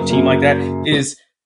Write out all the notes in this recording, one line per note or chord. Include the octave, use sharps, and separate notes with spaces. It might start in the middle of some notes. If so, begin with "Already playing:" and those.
Already playing: F#2 C#3 F#3 A#3 A#4 A#5
F#2 C#3 F#3 A#3